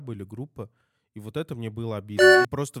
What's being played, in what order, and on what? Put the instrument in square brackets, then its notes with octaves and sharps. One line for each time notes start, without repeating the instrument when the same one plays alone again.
[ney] F#4 [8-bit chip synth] D5 F#6 A6